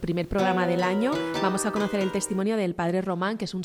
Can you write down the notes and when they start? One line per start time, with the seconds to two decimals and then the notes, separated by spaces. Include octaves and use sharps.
0.38 F#3 B3
0.79 A#4 B5
1.12 E3 B4
1.34 D#4 G4 A5
1.76 B4 C5
2.01 A#4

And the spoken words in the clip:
primer programa del año, vamos a conocer el testimonio del Padre Román, que es un